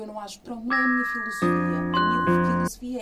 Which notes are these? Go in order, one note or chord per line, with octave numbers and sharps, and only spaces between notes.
D6 E6 G#6 A#6
F2 D4 D#6
C6 F#6
F2